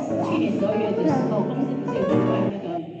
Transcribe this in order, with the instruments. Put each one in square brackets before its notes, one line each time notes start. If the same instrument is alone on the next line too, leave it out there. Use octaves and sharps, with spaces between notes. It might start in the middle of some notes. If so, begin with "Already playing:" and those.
Already playing: [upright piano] D#5
A2 E3 G#3 C#4
D5
G#4
A4
A#4
D3 F#3 A3
B4
C5
C#5
B2 G3 A#3 D#4 D5
C#5